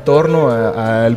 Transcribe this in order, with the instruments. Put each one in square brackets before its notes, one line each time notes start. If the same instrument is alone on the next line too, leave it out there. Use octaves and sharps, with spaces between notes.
[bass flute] A#4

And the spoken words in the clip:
torno al